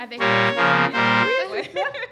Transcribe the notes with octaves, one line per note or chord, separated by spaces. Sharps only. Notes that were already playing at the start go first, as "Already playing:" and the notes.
A#2 G3 A#3 C#5
C#3 F3 A#3
A#2 G3 A#3 C5